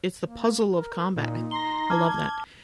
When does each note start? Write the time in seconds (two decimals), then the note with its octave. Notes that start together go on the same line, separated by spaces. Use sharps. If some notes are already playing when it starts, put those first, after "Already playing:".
0.22 A#3
0.74 A#4
1.16 A#2 D#4
1.51 A#5 C6 A#6 G7
1.90 A5 D6 F6 G#6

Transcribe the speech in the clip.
it's the puzzle of combat. I love that.